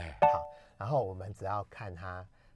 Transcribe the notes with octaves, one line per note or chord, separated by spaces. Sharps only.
D5 F#5 A5